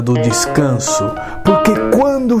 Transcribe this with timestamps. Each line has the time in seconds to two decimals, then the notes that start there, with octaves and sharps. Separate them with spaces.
0.15 D#3
0.30 F4
0.46 C#3
0.87 D#4
1.17 F#5
1.47 D#4
1.75 A2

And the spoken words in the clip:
do descanso, porque quando